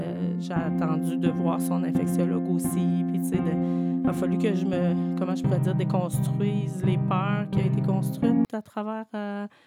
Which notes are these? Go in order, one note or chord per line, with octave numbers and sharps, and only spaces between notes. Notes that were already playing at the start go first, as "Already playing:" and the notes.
Already playing: F3 C4
F3 C4
F3 C4
F3 C4
F3 C4
F3 C4
F3 C4
F3 C4
C3 D#3 G3
C3 D#3 G3
C3 D#3 G3
C3 D#3 G3
F3 A#3 C#4